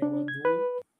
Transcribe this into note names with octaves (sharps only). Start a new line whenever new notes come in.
D4
G#6
B4